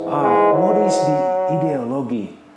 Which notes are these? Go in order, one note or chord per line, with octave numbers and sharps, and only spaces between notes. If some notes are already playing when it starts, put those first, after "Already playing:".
Already playing: G#2 E3
G#3
F#3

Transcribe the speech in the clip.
are, what is the ideology